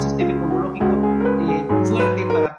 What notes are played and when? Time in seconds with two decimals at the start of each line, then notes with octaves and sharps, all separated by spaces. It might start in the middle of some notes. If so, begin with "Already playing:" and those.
Already playing: C#2 C#3 G#3
0.20 F4
0.50 F#4
0.80 C#2 C#3 G#3 F#4
1.03 G#4
1.20 A#4
1.25 B4
1.48 G#4
1.69 G#2 F#3 G#4
1.99 B4
2.30 A#4